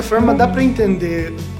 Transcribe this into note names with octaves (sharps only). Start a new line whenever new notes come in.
A3
C#4
F#3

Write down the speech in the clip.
forma, dá para entender